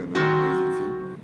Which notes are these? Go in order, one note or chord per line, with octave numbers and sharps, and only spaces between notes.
D#3 C4 F#4